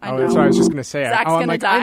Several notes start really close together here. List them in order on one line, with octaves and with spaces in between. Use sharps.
G4 F4 A#3 F#3 E4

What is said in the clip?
I oh, know. that's what I was just going to say. Zach's oh, I'm like, die.